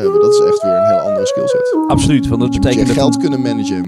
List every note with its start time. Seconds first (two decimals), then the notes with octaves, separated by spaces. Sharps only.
0.02 G4
0.14 G#4
0.60 E5
1.05 D#5
1.18 B4
1.28 C#5
1.50 B4
1.73 D#4
1.96 C#4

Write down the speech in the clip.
hebben. Dat is echt weer een hele andere skillset. absoluut, want dat je moet je betekent dat, geld een, kunnen managen.